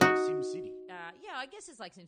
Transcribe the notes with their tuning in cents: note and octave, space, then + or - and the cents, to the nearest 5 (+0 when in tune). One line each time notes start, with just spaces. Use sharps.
D#4 +0 F#4 +0